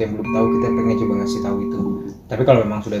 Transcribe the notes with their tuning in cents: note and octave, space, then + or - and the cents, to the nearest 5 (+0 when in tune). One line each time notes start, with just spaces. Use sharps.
A#3 +5 G4 +0 C#6 +0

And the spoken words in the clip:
yang belum tahu kita pengen coba ngasih tahu itu tapi kalau memang sudah